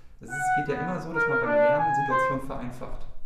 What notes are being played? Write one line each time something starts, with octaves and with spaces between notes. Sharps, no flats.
F#5
B3
A#4
D4
G#5
C5